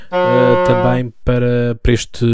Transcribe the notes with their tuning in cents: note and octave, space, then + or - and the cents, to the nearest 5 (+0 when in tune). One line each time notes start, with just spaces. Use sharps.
F#3 -45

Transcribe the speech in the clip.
uh, também para, para, este,